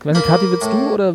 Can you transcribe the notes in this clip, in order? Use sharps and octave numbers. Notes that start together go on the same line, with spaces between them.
A#3 B5
A2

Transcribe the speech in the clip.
weiß nicht, Kathi, willst du oder